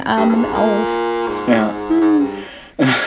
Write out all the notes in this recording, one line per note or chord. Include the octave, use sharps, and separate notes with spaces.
G2
G2
G#2
A#2
G#2
G#2
G2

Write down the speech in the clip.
Armen auf. Ja. Hm.